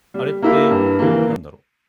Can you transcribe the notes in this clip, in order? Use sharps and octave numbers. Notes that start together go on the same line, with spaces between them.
G3
A#3 E4 G4
G2
E3 A#3